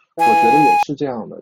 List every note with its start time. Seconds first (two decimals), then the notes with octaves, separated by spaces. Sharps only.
0.18 E3 G#5